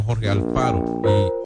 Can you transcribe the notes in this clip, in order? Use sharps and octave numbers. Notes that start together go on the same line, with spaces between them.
A#1
G5
F4 A#4 C5 A#5